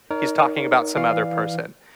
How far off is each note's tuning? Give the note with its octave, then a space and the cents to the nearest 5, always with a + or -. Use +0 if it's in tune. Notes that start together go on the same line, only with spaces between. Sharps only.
D#4 +0 A#4 +5 C#5 +40
E3 +0 D5 +10 F5 +0